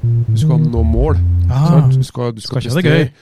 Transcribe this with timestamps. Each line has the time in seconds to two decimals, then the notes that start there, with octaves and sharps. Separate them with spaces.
0.03 A#2
0.28 A2
0.42 D#3
0.76 D#2
0.96 G#1
1.09 F2
1.65 D#3
1.84 C3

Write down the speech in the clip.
Du skal nå mål. Ah. Du skal, du skal skal, ikke ha det gøy.